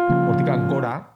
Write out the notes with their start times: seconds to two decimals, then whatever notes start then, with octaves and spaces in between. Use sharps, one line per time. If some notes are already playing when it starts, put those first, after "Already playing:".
Already playing: F4
0.09 C#3 F3 A#3 C#4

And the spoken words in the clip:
Hortikan gora,